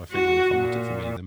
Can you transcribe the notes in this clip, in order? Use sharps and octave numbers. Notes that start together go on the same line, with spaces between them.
F#4
A#2